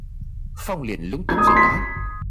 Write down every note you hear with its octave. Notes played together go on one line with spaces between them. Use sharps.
G#6
D#6
C6
B6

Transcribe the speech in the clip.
Phong liền lúng túng rồi nói,